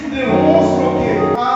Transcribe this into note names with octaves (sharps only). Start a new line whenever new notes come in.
F#2 D#3 F#3 A3
A3
B3
C#4
D#4
E4
G#4